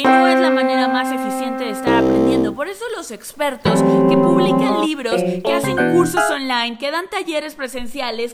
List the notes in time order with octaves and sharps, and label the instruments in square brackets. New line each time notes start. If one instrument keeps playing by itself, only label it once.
[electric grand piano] C4 C5 [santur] C#5 G5
[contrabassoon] C2
[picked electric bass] E3 F#3 A3 [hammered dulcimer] G3 C#4 [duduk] C4
[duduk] C4
[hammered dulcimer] G#3
[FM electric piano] F3 F#3
A3 C#4
C#2 C4 C5 C7
B2 E3 D4 F#5 G6
G#4 E5 F5 G#5 F6 F#6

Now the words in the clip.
No es la manera más eficiente de estar aprendiendo. Por eso los expertos que publican libros, que hacen cursos online, que dan talleres presenciales,